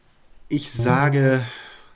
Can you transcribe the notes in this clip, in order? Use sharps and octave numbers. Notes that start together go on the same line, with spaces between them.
A#2
E3
C#3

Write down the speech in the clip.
Ich sage